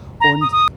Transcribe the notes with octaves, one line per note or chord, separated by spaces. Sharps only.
A#5
D#6
D#6